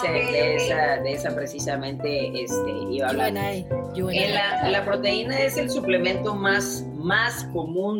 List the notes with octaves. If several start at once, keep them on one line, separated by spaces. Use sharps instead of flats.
C2 B4
A4
B4
C2 B4
C5
B4
C2 C5
B4
C2 C5
D5
E3 D5
C2
C2
E5
D5
C3 C5
C5
G2 B4
G2
G2
G1
G1 C5
G1
C5
E3 D5
F#5
G1 E5
B2 C5
F#4
C2
A4
B2 B4
C5
B2 D5
C5
D5
C2 C5
B2 G4
C2
C2
C2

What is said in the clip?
de, ah, de, Esa, de esa precisamente este, iba a hablar. La, la, proteína es el suplemento más, más común